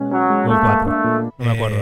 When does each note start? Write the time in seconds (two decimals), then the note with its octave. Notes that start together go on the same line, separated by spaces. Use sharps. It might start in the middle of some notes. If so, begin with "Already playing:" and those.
Already playing: B2 G#3 C#4
0.11 F#3 C#4
0.30 G#3
0.49 A3 A#3
0.67 A#3
0.86 A3 D4
1.04 A#2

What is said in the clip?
o el 4. No me acuerdo.